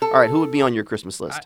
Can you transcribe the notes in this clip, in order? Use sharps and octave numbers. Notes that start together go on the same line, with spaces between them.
A4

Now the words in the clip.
All right, who would be on your Christmas list?